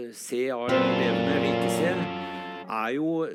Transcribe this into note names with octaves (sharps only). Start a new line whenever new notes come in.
A#2 F#3 C4 C#4 F4 A4 B4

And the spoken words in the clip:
se av levende eller ikke se, jo,